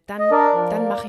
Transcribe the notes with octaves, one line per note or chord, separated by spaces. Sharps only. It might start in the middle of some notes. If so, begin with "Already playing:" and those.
D#5
D4 A#4 D5
F3
A#3